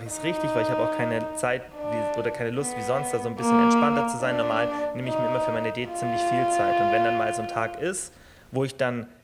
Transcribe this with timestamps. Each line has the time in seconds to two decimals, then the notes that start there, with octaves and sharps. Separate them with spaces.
0.11 D#4
1.76 D4
2.59 B3
3.41 A#3
4.23 D4
5.06 D#4
5.89 F4